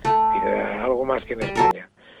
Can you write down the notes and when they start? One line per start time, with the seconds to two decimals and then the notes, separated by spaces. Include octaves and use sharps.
0.05 A3
1.41 G3
1.55 F#3 A4 A#4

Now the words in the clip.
es decir, eh, algo más que en España.